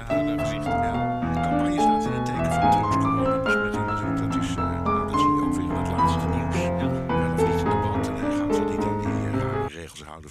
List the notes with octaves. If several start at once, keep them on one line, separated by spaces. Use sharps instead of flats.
D3 E5
D2 E5
E1 F5
B2 F5
E2
F5
D4
A3 G#5
B2
E2 E5
F5
G#2 G#5
C6
A1
D6
C4
E6
G#3 F6
G#2
E6
A1
F2 E6
F1 E6
G#3 D6
D3 C6
F2
F1
E2 B5
F1
F3
C3
E2 B4
F1 A4
G#2 G#4
G#1
D4
G#3 A4
G#2
G#1
C3
G#4